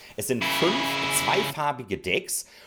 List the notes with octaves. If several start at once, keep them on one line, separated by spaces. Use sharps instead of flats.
C#3 E4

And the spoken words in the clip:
Es sind fünf zweifarbige Decks